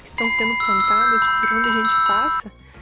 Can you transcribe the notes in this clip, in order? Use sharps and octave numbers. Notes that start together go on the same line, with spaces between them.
B5 C7
B5
E6
E6
G6
B5
G6 C#7
B5
E6
B5